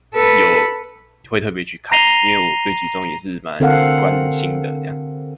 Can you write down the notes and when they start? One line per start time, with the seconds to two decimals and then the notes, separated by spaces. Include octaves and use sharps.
0.15 A4 B4
1.92 A#5 A#6 C7 D#7 F7 G7
3.60 D3 C4 A4 A#4 F5 F#5